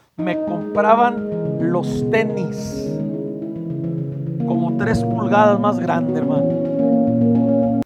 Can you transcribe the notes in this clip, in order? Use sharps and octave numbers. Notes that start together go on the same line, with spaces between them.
D#4
D#4
G#3
G#3
A#4
G#3
G#3
G#3
E3
C#3
B3
G#3
G#3
B2
A#4
A#4
G#3
G#3
C#4
D#3
G#3
E4
G#3
E4
E3
C#3
E3
C#3
C#3
E3
A#3
E4
F#3
A#2
A#3
F#3
B3
F#3
F#3
B3
F#3
B3
F#4
C#4
E3
C#4
C#4
A#3
A#3
A#2
A#3
C#4
A#3
C#4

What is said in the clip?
me compraban los tenis como tres pulgadas más grande, hermano.